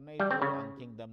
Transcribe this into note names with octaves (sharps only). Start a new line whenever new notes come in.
G3
C4
C#3